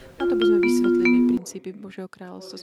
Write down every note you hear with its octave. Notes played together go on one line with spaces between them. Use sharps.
F4
F4
B3
F4
B3